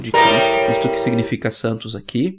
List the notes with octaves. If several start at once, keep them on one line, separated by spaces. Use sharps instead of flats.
A2 G3 A#4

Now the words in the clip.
de Cristo, isto que significa santos aqui.